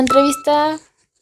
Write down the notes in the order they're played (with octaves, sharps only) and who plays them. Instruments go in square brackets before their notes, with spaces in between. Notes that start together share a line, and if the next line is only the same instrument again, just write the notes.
[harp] E6